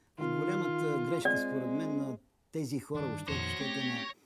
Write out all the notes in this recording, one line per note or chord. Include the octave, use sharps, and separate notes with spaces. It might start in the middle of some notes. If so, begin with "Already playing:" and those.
D#3 F4
G#3 C4 D5
G2 D#3 D4
F2 A#2 D#3 F#4 C5 C#5 A#6
A3 C4 C#4 G4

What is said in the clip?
голямата грешка, според мен, на тези хора, още ако щете, на